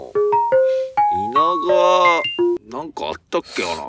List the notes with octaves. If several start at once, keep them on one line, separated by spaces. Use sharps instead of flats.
G#4
A#5
C5
G#5
C#6
D5
C7
F7
F4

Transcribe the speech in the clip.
稲が、なんかあったっけかな？